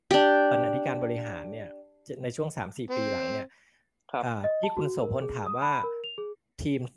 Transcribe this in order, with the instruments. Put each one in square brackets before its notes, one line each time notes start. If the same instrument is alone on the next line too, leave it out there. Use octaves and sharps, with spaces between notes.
[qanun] D4 G4
[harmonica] C4
[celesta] D#5
A5
F#4
A#4
G#4
D#6
B5
A#4
F7
G#4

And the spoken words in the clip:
บรรณาธิการบริหารเนี่ยในช่วงสามสี่ปีหลังเนี่ยที่คุณโสพลถามว่าทีม